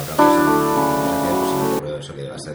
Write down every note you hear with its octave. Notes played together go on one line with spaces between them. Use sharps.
F#3 D4 E4
A3
C#3
C#3
F#3
A3